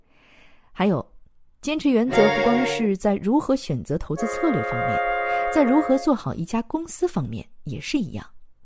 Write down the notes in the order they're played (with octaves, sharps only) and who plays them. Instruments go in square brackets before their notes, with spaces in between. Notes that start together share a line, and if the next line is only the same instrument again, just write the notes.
[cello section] D3 F#4 A#4 C#5 F5
[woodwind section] F4 G#4 C5 C#5 D#5 F5